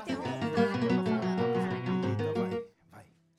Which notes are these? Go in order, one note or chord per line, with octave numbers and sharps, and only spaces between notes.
F2 C4
C3 B3
D#3 A#3
G3 A#3
B2 B3
A#3
F#3 B3
B2 A3
F#3
B2 A#3
F#3
B2
F#3
G#2 C4
D#3 B3
F#3 A#3
A#3